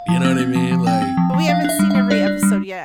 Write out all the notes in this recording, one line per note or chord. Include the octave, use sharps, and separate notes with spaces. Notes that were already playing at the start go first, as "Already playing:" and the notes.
Already playing: F5
F3
C4
C4
F3
F3
C4 G5
C4
F3
F3
D4 F5
D4 E5
G3
G3 E5
D4 D5
D4
G3